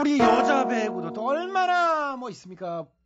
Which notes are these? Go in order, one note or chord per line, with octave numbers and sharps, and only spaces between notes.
A#3 E4 F#4 D#5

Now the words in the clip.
우리 여자 배구도 또 얼마나 뭐 있습니까?